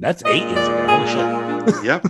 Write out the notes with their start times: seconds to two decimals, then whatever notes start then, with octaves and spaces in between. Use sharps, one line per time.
0.24 A#2 G#3 D#5
0.55 D5
0.86 G#4
1.17 F4
1.47 D4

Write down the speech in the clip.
That's eight years ago. Holy shit. yep,